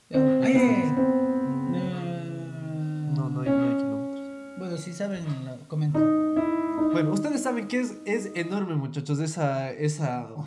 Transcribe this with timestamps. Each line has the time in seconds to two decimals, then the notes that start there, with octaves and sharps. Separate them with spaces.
0.14 C4
0.55 B3
0.97 C4
3.46 C#4
5.95 D#4
6.36 E4
6.78 D#4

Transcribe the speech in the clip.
Ya, Aquí ay, está, ay, está. Mm, No, no hay, no hay kilómetros. Bueno, si saben, comenten. Bueno, ustedes saben que es, es enorme, muchachos, esa, esa,